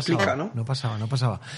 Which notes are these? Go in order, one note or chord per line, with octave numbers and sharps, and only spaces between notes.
G3